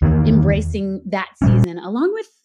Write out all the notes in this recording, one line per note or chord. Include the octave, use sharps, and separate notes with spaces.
E2 D#3 A#3
A#2 G3 C#4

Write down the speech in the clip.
embracing that season along with